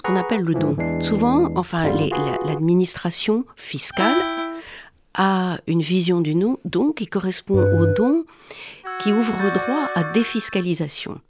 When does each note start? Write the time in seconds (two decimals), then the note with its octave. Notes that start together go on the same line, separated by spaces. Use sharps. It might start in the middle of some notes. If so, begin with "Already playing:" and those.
0.04 G#4 B4 F#5 A#5 C#6
0.54 G#2 D3 E3 F3
0.77 E2 E3 G#3 D4 C7
1.84 G1 D3 G3 F4
2.11 F4 F#4 G#4 B4
3.94 E4 G5
7.54 G2 B4
8.86 F#4 E6 G#6
9.39 D5 C#6 G6 A6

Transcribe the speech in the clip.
qu'on appelle le don. Souvent, enfin, l'administration fiscale a une vision du don qui correspond au don qui ouvre droit à défiscalisation.